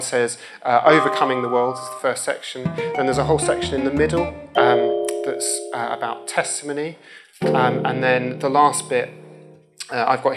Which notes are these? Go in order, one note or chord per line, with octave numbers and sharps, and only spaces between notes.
G4 D#5 C6
E3
A#4
F#5
D2
F4
E2
C#4
D#2
D4
F4 G#4 D5 D#5 F5 G7
D#3 F#3 G3 A#3 A4 C5